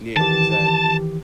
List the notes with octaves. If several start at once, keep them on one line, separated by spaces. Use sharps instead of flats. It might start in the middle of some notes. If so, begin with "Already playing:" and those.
D#3 E3 G4 A5